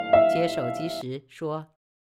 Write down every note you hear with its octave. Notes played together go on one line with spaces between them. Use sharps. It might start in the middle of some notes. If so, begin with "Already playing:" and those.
Already playing: F5
E5